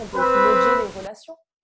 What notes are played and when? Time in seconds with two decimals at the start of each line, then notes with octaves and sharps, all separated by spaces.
0.15 C4 B4